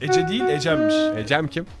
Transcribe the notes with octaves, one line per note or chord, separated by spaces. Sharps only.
F#4
F#4
D#4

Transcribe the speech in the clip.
Ece değil Ecem'miş. Ecem kim?